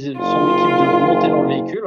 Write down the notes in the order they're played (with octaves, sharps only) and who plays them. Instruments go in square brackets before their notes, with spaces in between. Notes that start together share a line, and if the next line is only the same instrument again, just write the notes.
[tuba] F#1 [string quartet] F4